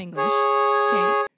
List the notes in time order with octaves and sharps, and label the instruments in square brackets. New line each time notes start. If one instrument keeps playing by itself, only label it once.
[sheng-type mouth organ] G#4 C#5